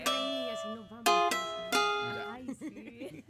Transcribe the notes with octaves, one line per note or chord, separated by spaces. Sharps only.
D5 E5
F4 G#4
E5
G#4 F5